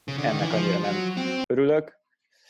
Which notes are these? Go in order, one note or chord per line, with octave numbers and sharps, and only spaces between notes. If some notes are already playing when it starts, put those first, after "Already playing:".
C#3
D3
D#3
E3
F3
F#3
C4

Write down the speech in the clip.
ennek annyira nem örülök.